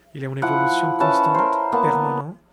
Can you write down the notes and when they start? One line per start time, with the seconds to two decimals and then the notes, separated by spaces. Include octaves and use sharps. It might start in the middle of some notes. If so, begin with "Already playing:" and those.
0.42 F3 E4 F#5 D6
1.00 C#4 B4 E5 A5
1.34 A#4 C5
1.72 A#3 B3 A5